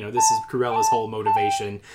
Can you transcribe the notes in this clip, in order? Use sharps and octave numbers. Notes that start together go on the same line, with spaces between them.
A5
G5
A5
A5
G5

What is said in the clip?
know this is Cruella's whole motivation.